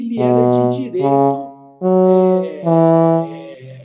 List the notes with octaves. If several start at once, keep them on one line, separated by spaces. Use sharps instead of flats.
B2
C#3
F#3
E3